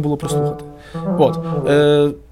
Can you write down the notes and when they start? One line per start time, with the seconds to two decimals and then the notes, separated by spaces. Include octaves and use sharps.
0.22 E3
0.29 D3
0.94 E3
1.05 G3
1.11 F3
1.28 E3
1.43 E3
1.53 D3
1.62 C3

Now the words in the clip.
було прослухати. От. Е,